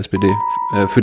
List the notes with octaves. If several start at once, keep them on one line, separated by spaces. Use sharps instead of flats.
B5
A#5
B5
A#5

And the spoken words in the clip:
SPD äh, für,